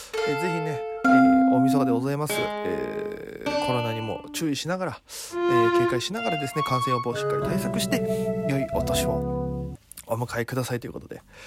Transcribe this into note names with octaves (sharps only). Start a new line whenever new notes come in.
A4 F5
C4 F5
G#3
D4
F4
F5
C#6
C#3 G#4 D#5 F#6
B1 C#3 F#3 G3 E4 E5
A4
F1 C#2 B3
C#3 F3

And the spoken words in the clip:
えーぜひね、えー大晦日でございます、えーコロナにも注意しながら、えー警戒しながらですね、感染予防をしっかり対策して、良いお年をお迎えくださいということで、